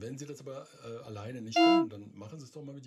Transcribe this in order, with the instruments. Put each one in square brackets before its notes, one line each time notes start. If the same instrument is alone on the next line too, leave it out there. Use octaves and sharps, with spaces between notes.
[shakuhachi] E4 [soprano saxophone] F5